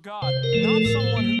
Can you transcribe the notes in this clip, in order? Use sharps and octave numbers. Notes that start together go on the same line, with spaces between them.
C3 C5
A#4
F3 A3
A4
A2 A#4
C5
G3 A#3